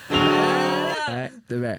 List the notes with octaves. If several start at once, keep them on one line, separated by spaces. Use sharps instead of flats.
G2 D3 F#3 G#3 C4 F#4 F7